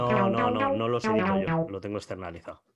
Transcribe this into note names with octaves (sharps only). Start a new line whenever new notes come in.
A3
G3
B3
C#4
A3
F#3
G3
E3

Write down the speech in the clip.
No, no, no, no los edito yo, lo tengo externalizado.